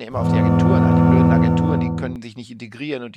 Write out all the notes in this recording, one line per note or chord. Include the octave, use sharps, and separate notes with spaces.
E2 G#2